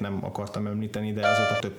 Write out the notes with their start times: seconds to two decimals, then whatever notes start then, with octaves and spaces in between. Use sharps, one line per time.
1.23 D5 D#5 F5 F6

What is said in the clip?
nem akartam említeni, de azóta több